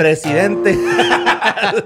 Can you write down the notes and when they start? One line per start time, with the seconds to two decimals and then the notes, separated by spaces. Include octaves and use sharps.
0.24 F2 A#2 F4